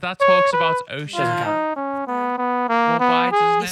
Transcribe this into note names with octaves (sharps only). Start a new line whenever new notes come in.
C#5
B4
F4
D#4
C#4
B3
B3
A#3
B3
G#4